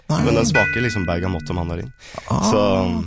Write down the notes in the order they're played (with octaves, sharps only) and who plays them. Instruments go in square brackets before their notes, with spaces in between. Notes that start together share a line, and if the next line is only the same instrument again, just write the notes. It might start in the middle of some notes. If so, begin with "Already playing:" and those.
[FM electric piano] E2 D3 A#3
[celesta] F#6 B6 D#7